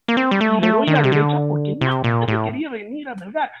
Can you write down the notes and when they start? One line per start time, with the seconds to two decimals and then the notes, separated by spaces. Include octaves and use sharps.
0.08 A#3
0.17 C4
0.31 G3
0.41 A3
0.63 A3
0.87 D#3
0.95 D3
1.04 C3
1.12 D3
1.81 C3
2.04 A#2
2.28 A2